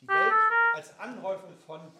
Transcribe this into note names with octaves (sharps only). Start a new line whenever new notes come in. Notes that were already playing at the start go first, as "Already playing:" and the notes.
G4
A4
A#4